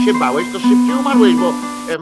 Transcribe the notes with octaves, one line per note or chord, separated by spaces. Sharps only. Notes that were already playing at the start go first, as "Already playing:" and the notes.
Already playing: B3
C5
C5
B3
D4
B3
D4
D4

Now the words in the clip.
się bałeś, to szybciej umarłeś, bo,